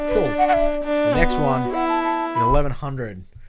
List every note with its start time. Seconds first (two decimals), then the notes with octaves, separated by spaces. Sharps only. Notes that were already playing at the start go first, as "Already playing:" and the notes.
Already playing: D4
0.08 B4
0.23 D5
0.38 F#5
0.48 F#5
0.53 E5
0.84 D4
1.04 D5
1.14 B3 B4
1.29 F#4
1.44 B4
1.64 F#4
1.74 E4 F#5
1.89 A5
2.04 A5
2.34 B5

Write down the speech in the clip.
Cool. The next one is 1100